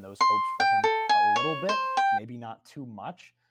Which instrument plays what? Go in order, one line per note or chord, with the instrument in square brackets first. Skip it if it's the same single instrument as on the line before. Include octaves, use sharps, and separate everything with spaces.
[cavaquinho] C6
G5
A4
G#5
C#5
C5
G5